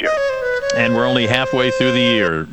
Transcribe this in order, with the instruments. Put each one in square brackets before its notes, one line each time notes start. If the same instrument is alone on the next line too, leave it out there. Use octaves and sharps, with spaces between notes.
[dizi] D#5
C#5
C5
B4
C#5
C5
C#5
C#5
C5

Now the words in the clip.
year and we're only halfway through the year.